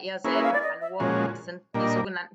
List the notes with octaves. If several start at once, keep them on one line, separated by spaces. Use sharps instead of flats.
A#3 C#4 E4 G#4 B4
E5
F5
D5
D#5
E5
A#2 F3 G#3 C#4 F#4 C#5
A#2 G3 A#3 D4 D#5